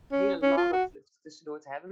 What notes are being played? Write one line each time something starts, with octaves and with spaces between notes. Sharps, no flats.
C#4
C#4
F4
F#4